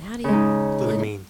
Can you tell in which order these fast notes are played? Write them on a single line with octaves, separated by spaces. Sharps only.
C#3 G#3 D#4